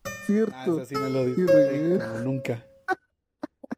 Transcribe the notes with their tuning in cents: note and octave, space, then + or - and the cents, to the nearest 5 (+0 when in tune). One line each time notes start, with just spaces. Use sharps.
D5 +45
A4 -40
C#5 -35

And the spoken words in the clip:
Cierto. Ah, sí me lo disfruté como nunca.